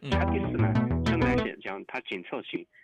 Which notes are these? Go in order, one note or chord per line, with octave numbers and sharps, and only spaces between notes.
E2 G3
E2
B1
A2
B2 A3
E2
B2 A3
C2 B3
A3